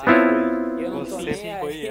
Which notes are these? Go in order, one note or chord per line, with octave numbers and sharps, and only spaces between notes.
B3 C4 E4 F4 C#5